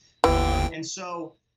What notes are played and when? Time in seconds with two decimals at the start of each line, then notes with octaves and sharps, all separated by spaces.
0.24 G1 D#2 E3 G5